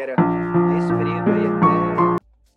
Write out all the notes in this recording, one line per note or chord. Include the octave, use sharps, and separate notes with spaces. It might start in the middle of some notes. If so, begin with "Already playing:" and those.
A#1
F3
A#2
G#3
A#1 C#6
F3 C6